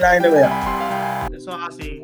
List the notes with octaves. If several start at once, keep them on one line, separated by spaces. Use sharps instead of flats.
G3 G5
G#5
C2
B5
C3 C6
F5
C2 G5
G#5